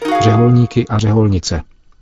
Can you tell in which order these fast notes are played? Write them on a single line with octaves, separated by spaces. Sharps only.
A#4 D#4 F#4 F5 G#4